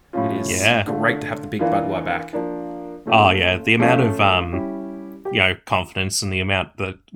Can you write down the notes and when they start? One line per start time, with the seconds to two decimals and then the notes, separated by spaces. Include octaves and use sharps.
0.13 A2 F3 C#4 F4
0.86 D3 A3 D4 F4
1.59 E3 A#3 D4 F4
2.33 F3 A#3 D4
3.06 A#2 A3 C#4 F4
3.79 F3 A3 C#4 F4
4.52 G3 C#4 E4 G4
5.25 G4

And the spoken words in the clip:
It is Yeah. great to have the big Budweiser back. Oh yeah, the amount of um, you know, confidence and the amount that